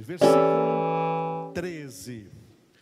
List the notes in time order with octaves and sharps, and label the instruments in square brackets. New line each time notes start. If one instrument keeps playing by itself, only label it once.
[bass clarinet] E3 [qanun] C#4 A4 [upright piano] G4 C#5 D5